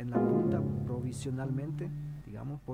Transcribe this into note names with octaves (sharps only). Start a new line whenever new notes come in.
A#2 G#3 A#3 B3 F4 F#4
F2 G#2 C#3
D3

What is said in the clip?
en la punta provisionalmente, digamos,